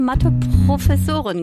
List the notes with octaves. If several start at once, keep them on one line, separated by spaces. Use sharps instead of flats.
C#3
B2
F#2
F#2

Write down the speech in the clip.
Mathe-Professorin